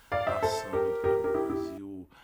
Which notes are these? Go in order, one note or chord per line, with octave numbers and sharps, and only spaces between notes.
D5 F5
C5 E5
A4 C5
G4 A#4
G4 A#4
G4 A#4
E4 G4
E4 G4